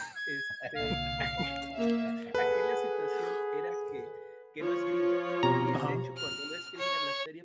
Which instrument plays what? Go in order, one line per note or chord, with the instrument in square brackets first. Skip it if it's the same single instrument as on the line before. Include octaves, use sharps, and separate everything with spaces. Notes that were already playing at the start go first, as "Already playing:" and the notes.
[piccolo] G#6
[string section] C2 A#2 D3 [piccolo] F5
[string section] C#4
A#3 E5
[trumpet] G#4 [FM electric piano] A4 F#5 [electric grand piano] B4
[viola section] F3 F4 C#5
[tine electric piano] B2 C4 G4 [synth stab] A#5
[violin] F6
C#5